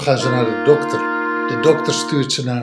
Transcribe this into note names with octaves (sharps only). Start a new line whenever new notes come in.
A#3 D#4 F4